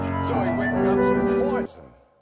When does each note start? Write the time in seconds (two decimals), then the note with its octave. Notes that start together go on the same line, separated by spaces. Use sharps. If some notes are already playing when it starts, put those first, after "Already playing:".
Already playing: F#1 F#2 C#3
0.10 B5
0.32 E1 E2 B2 G5
0.45 E5
0.59 D5
0.73 C#2 B2 G3 C#5
0.95 B4
1.15 A#1 A#2 G3 G4
1.50 B4